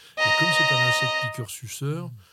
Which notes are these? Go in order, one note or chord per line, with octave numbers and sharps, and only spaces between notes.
D#5 A#5